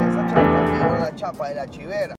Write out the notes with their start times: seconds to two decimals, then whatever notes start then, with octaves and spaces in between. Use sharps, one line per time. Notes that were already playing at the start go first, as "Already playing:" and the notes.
Already playing: A#1 A#2 F3
0.35 F1 E2 E3 A3 D4
0.81 A#1 A2 E3